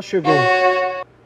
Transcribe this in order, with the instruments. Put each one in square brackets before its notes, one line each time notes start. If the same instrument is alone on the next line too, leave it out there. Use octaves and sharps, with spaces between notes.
[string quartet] F#4 C#5